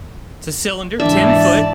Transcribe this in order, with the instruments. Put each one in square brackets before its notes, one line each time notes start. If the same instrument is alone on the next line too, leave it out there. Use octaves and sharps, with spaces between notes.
[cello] G#2 E3 [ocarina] D4 [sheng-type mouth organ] D5 A5 [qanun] E5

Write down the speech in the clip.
it's a cylinder, ten Nice. foot,